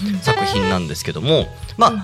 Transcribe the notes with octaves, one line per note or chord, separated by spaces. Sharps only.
A4
G4
B4
A4